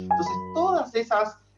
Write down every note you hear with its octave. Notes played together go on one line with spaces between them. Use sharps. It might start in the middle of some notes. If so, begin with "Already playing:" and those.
Already playing: F#2 F#3
G#5
B5